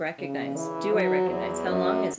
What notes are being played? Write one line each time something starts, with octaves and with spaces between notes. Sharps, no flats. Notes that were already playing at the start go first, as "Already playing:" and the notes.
C#3
E3
F#3
E2
F#2